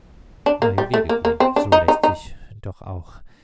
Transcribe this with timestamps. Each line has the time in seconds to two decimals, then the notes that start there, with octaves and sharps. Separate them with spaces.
0.46 D4
0.62 A#3
0.78 G3
0.94 A3
1.09 A#3
1.25 A#3
1.40 C4
1.56 D4
1.72 D#4
1.88 D#4
2.03 D#4